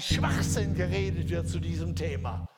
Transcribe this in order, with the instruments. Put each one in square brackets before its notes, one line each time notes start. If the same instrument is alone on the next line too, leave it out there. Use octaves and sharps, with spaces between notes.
[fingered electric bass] F1 G2 C3 D#3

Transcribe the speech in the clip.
Schwachsinn geredet wird zu diesem Thema.